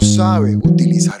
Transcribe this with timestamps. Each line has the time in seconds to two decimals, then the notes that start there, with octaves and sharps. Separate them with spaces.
0.02 G#2
0.64 E3 F#3